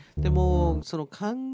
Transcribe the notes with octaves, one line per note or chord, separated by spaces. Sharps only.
D2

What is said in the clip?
でもその考